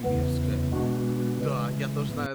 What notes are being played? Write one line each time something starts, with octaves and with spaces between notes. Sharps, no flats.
E2 C#3 E3 B3
B2 G#3 B3 D4 F#4
C#3 E3 G#3
A2 E3 B3